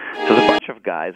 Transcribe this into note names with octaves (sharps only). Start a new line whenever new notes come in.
A#3 D#4 G4 G#4 G#5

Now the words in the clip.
So there's a bunch of guys.